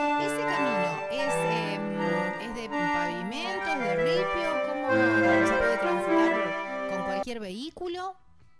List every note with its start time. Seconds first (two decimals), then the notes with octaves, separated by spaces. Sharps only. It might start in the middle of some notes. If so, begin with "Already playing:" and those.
Already playing: D4 A5
0.18 D3
0.47 A#5
0.55 G3 A5
0.91 G3
1.19 A#5
1.26 E3 A5
1.63 D4
1.99 F3 A#5
2.35 D3
2.71 D4 A#5
3.07 A#3
3.43 G3 A#5
3.61 G5
3.79 E3 F5
3.98 E5
4.16 G3 D5
4.51 C4
4.87 A2 C5
5.22 G3 F5
5.31 E5
5.41 D5
5.50 C5
5.60 G3 A#4
5.84 F4
5.96 G3
6.08 E4
6.25 E5
6.31 G3 D5
6.67 C4
7.04 G3